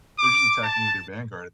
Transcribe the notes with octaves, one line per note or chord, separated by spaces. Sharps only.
D6
A5